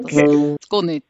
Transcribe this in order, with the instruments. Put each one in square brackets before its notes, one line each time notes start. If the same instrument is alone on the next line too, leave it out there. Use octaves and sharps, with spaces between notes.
[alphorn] D3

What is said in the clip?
Okay. Das, das geht nicht.